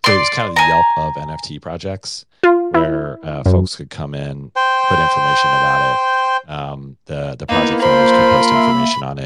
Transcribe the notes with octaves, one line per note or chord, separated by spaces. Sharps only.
D5 C6
G#5 A#5
F4
E4
F#2
C5 G5
A#3 B3 D#4 E4 A#4
F4 A#4 C5 B5 C6
E5